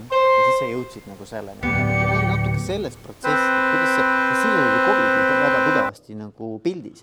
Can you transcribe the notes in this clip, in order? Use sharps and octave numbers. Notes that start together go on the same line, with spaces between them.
C5
D2 A2 B3 G4 D5 C#7
C4 B4 C5